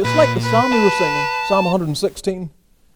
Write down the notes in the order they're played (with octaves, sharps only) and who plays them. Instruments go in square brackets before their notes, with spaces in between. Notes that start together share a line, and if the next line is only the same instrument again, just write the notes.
[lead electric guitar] A#2 [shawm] B4
[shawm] B4
[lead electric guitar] A5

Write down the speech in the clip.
It's like the psalm we were singing, Psalm 116.